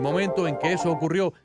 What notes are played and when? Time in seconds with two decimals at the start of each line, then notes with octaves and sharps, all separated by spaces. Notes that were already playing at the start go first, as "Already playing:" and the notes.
Already playing: G4 A#4
0.11 A4 C5
0.28 C5 E5
0.45 D5 F5
0.63 G5 A#5
0.79 F5 A5